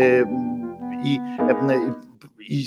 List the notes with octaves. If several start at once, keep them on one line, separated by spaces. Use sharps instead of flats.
F1 D4 G5
F4
B3
A#3 B3 D#4 G#4